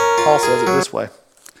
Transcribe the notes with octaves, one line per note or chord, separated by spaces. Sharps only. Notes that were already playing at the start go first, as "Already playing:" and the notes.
Already playing: C#4 A#4
F4
A#4
G#4
F#3